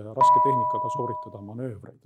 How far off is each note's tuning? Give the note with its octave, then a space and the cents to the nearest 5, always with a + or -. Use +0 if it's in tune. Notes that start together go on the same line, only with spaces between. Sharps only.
D#5 +0 B5 -5